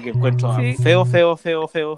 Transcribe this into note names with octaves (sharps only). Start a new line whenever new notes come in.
B2
B2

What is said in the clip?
que encuentro Sí. feo, feo, feo, feo,